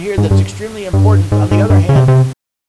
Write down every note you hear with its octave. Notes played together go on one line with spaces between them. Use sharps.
G#2
G2
G2
G#2
G#2
G2
C#3
C3
C3